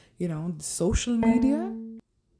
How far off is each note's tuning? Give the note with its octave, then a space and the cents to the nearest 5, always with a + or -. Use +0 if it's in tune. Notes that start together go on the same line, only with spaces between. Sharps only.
A3 +40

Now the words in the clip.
you know social media